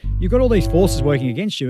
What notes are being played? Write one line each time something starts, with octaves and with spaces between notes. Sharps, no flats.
G1
A2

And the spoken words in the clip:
you've got all these forces working against you.